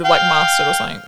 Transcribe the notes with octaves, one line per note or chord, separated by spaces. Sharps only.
F5 G5